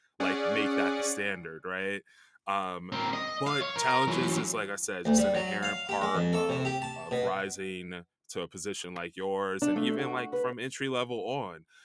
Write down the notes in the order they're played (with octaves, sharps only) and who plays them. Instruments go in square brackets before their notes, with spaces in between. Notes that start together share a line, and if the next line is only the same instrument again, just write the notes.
[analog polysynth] C#4 G#4 D5 F#5
[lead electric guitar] C4 A#4
D#5
F5
C#5
A#4
E3 F#3
[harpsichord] D2
G3
F#3
F5
G4
G#3
F2
A4
C3
G4
A5
B2
[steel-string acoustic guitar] D4
A3
F#4
B4